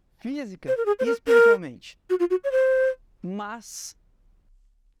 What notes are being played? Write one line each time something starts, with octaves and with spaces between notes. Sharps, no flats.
C5
A#4
G#4
C5
A#4
A#4
F#4
F4
F#4
C#5
C5